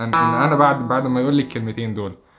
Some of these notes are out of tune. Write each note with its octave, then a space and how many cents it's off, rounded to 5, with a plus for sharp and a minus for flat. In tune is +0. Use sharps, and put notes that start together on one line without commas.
E3 -15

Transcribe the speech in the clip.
إن أنا بعد بعد ما يقول لي الكلمتين دول